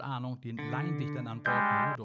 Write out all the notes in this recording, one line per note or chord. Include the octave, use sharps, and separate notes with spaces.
D3
G3 G#3 G6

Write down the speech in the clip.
Ahnung, die leihen sich dann an Bord eine Rute